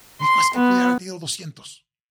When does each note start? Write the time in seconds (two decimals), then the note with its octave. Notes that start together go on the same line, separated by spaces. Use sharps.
0.21 C6
0.54 B3